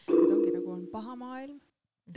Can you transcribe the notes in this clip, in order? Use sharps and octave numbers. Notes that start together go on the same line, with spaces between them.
D4 E4 F4 G#4 A#4 B4